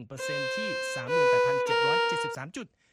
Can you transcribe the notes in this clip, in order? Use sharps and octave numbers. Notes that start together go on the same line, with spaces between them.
C5
B4
A#4